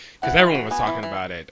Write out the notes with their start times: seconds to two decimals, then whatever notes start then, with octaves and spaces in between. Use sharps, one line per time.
0.22 E3 F#5
0.39 E3
0.55 F#4
0.71 B3 G#5
0.87 E3
1.03 E3